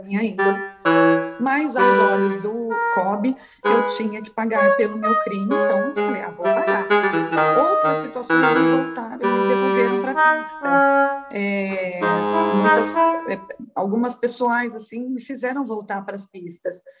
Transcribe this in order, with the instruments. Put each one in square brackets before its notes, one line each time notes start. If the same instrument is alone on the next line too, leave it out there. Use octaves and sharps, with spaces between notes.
[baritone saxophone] G3
[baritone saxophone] E3 [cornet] C#5
[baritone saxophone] G3 [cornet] B4
[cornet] A#4
[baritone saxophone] G#3 [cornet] B4
[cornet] C#5
D#5
[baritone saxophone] G#3 [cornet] C#5
[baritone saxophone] G#3
[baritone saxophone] G3 [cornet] E5
[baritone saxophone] G3
G#3
G3
E3
E3
[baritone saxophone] D#3 [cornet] D#5
[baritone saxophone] D#3
E3
D#3
E3
[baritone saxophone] G3 [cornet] B4
[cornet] D#4
C#4
[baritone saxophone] G#2 [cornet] D#4
[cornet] E4
D#4
E4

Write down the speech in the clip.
minha índole, mas aos olhos do COB, eu tinha que pagar pelo meu crime, então eu falei, ah, vou parar. Outras situações me voltaram, me devolveram para a pista. É, muitas, é, algumas pessoais assim me fizeram voltar para as pistas